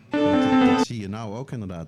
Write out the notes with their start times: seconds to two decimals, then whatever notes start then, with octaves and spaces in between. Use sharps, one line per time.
0.13 D4 A4
0.33 C4
0.52 C4
0.61 B3